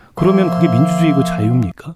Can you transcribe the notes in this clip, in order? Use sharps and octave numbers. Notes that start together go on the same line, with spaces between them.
F3 A#3 E5 C6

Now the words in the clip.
그러면 그게 민주주의고 자유입니까?